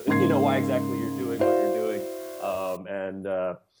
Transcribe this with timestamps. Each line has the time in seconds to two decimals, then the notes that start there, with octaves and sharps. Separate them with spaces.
0.08 G#2 C#3 A#3 C6 G#6 C7
1.39 E4 F#4 C5 D5 F5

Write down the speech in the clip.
you know, why exactly you're doing what you're doing. Um, and uh,